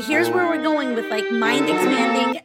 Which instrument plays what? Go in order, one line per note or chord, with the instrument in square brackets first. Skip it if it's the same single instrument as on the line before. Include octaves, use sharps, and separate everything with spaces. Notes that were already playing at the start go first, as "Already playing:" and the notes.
Already playing: [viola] A3
[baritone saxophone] A#2
[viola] D#4
G4
[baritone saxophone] D3 [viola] A4
[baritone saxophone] D#3
F#3
C4
A#3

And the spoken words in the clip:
here's where we're going with like mind expanding,